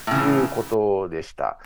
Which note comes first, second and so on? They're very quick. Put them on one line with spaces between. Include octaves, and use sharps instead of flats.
A2 C#3 E3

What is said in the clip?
いうことでした。